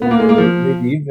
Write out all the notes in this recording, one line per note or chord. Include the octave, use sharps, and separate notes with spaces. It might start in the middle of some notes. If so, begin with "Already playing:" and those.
B3
A#3
G#3
A#3
F3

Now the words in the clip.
E, ne diyeyim?